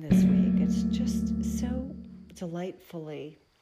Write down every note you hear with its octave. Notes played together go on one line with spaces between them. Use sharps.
D2 F#3 A3 A#3